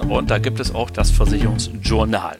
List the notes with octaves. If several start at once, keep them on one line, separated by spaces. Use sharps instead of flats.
D3
A3
A2
F2
D#1
D3
A#2
F2
C#2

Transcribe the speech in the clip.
Und da gibt es auch das Versicherungsjournal.